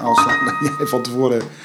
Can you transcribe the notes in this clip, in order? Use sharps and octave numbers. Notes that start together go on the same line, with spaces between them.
A#5
D#6
A#6